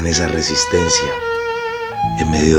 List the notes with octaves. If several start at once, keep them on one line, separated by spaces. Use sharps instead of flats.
F#4
B4
A#4
G#5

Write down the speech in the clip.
en esa resistencia, en medio